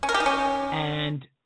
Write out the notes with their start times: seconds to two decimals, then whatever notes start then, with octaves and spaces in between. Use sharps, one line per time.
0.03 C#4
0.09 A#4
0.14 G4
0.20 D#4
0.26 C#4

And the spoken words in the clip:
And